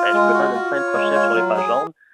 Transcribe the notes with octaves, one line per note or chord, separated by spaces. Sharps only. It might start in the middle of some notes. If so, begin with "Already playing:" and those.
Already playing: F4
G#3
F#4
F4
C#5
G#3
F4
F#3
G#4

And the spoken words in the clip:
ben, je peux faire une simple recherche sur les pages jaunes